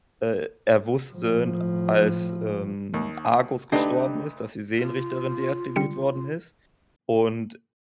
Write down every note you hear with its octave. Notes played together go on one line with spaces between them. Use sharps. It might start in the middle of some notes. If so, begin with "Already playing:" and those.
A2 F3
D#2
D2 D4 D#4 G4 B4 D#5
F4
D3 G3 C#7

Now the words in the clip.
äh, er wusste, als, ähm, Argus gestorben ist, dass die Seenrichterin deaktiviert worden ist und